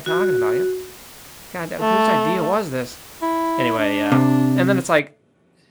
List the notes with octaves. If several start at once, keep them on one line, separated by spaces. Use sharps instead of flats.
F#4
A3
E4
D4
C3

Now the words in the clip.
talking about you know? god whose idea was this? Anyway uh and then it's like